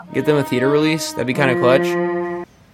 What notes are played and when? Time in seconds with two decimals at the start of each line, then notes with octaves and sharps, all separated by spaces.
0.11 D#4
1.33 F3